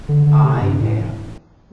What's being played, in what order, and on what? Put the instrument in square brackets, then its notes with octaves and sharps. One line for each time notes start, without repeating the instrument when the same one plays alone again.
[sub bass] D3
D3
C3
G2
A2